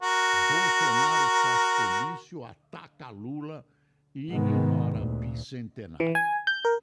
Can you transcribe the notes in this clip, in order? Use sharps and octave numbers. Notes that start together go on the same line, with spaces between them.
F#4 A#4
G#2 C3 D#3 G#3 B3
D2 A#2
E3
G#5
G6
A#4